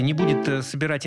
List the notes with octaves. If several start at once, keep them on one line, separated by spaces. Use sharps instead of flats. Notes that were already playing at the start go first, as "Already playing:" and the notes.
Already playing: C#4
A3 E4 G4